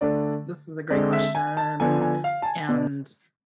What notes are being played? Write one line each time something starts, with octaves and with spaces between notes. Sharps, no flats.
D3 A3 D4 D5
D3 G#3 C4 D5
E5
G#5
A5
D3 F3 B3 D4 G#5
G#5
F5
A5
G#5
B2 B3 D4